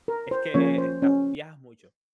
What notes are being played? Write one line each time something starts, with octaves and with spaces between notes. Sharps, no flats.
A#4
C5
F3 A#3 C#4 C#5
C5
C#4